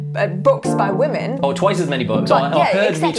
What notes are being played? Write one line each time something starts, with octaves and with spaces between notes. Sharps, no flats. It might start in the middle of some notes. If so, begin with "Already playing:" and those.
Already playing: D3
D#3 A#3 D4 F4 A4 C5
D#3
E3
E3
F3
D#3
E3
C#3 F#3 A3 C#4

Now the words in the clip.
uh, books by women. Or twice as many books. But- or, or yeah, heard me exactly.